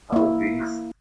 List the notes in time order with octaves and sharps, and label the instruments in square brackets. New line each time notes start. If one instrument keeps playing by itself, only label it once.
[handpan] A#3 E4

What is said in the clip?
talvez